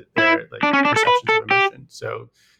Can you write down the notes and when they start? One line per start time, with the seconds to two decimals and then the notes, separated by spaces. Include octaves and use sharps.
0.18 E4
0.63 D4
0.73 C#4
0.85 D4
0.96 A4
1.07 B4
1.29 A4
1.51 G4